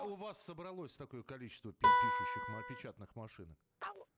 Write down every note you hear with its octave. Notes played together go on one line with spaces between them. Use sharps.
B4